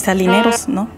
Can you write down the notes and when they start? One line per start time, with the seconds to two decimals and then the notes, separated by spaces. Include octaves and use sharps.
0.25 A#3